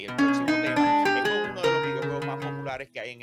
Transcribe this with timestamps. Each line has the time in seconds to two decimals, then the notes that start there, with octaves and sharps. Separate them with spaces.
0.08 B2
0.18 C#4
0.28 B2
0.48 B2 D#4
0.66 B2
0.76 D4
0.86 G#3
1.05 B2 G4
1.25 G#3 G#4
1.44 B2
1.63 C#3 A#4
1.83 C#3
2.02 C#3
2.22 C#3
2.42 C#3